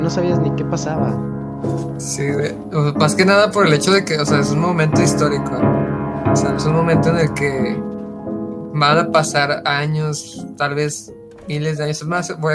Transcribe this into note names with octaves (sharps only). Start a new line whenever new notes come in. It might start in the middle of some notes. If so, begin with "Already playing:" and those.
Already playing: C#2 C#3 E3 G#3
C#2 C#3 E3 G#3
C#2 C#3 E3 G#3
C#2 C#3 E3 G#3
A1 G#2 G#3 D4
A1 G#2 G#3 D4
A1 G#2 G#3 D4
A1 G#2 G#3 D4
D2 C#3 E3 G#3 D4
D2 C#3 E3 G#3 D4
D2 C#3 E3 G#3 D4
D2 C#3 E3 G#3 D4
A2 E3 G#3 B3
A2 E3 G#3 B3
A2 E3 G#3 B3